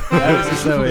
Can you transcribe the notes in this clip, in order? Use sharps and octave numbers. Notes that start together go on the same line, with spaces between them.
C4
G3
D3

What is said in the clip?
Ah oui, c'est Il ça, faut ouais.